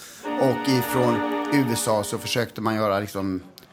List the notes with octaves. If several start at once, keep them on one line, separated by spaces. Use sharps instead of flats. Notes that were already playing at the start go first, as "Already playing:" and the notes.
A#3 D4 G#4 D5 F#5 A#5